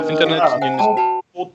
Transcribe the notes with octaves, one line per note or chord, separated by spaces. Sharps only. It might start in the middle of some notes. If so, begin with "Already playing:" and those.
Already playing: D4
G4 D#5 F5
E5 F#5
C5 F#5 G#5
A#5
G5 A5
F#4 A5 B5